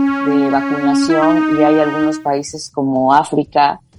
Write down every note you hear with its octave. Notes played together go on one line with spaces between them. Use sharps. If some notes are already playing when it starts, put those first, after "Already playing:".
Already playing: C#4
E4
D#4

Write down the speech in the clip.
de vacunación y hay algunos países como África,